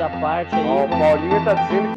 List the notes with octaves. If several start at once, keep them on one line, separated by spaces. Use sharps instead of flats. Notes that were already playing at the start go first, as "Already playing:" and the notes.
Already playing: F2 F5
F2
A3 G5
F2 A5
E3 A5
G5
A3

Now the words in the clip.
à parte aí. Ó, vamos... O Paulinho tá dizendo que